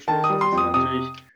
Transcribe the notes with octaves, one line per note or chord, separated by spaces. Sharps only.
D#3 A5
D#6
G3
C6
F2
D#6
C3 D#6